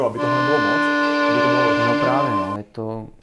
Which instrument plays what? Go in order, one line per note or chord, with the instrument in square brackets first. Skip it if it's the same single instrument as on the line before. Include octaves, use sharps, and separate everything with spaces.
[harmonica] D4 C6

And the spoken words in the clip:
aby toho nebylo moc, aby to bylo lehké? No právě, no, je to,